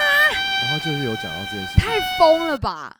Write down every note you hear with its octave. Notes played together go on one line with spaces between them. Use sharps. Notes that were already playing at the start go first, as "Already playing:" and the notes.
Already playing: G5
G5
G5
F#5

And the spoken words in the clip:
然后就是有讲到这件事情。太疯了吧？